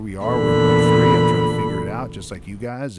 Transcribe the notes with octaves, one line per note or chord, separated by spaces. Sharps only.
E2 A#2 D3 B5